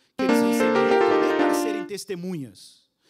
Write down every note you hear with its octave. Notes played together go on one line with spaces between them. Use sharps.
C4
A#3 D4
A4 C5
G4 A#4
G4 A#4
F4 A4
D#4 G4
F4
D#4
D4 F4